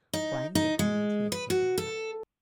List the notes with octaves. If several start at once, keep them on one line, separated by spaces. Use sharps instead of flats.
D#4
D#4
G#3
B4
F#4
A4